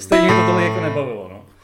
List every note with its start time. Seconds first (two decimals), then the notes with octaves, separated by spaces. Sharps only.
0.12 E4
0.29 A2